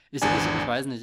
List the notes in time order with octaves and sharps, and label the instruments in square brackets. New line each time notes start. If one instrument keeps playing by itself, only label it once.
[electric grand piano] G#1 E2 D4 G#5